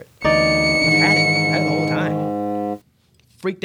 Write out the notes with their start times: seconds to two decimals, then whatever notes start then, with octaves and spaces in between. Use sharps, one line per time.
0.24 D2 E3 D#4 D5 C#7
0.82 G#2 D#3 E3 D4